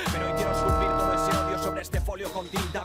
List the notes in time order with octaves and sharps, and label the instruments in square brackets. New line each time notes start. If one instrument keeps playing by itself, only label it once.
[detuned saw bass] D1 [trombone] D#3 [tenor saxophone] E5